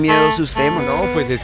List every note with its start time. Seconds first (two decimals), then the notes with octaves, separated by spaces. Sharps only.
0.09 A3
0.56 A3
0.79 B3
1.02 B3